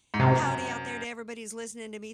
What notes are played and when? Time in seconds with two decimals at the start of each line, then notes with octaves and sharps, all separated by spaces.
0.14 G#2
0.20 F#2 C3